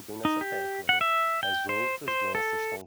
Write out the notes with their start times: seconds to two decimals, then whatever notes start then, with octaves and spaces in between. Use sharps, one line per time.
0.25 D#4
0.41 G4
0.89 F#5
1.01 E5
1.43 G5
1.69 C5
2.08 C5
2.35 A4